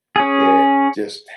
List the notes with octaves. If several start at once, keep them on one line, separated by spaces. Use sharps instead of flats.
C#4 G#4